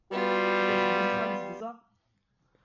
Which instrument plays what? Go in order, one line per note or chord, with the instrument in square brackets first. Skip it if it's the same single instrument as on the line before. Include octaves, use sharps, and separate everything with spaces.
[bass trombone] G3 [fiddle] B3 F4 [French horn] F#4